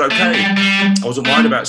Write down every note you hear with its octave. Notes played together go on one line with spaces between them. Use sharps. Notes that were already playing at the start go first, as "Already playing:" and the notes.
A3
G3
G3
A3